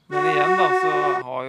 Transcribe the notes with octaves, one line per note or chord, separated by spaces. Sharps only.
F#4